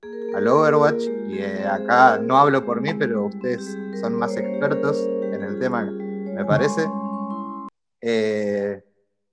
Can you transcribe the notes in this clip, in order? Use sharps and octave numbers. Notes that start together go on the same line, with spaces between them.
A#3 G#4
A#4
G#4
A#3 A#4
G#4
A#3 A#4
G#4
F4
G#3 G4
C4 G#4
C4 C5
G#4
C4
A#4
C4 G#4
C4 G4
G#3
E4
G3
C4
G4
G3 G#4
G3 A#4
A#3 C#5
C5
C#5
C#4
G4
A#4
C#4 G#4
C#4
G3 G4
G#4
F4
G#4
F4
G3
G#3 C#5
G#5
G#3 C#6
C6
C#4 C6
C#4
C#6
E4 C6